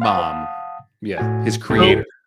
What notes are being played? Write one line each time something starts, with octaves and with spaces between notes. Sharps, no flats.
F5 F#5 A5 D#6
A2 F#4 G#5
C#2 G#2 E4 G4 A4 G6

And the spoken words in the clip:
Mom. Yeah. His creator.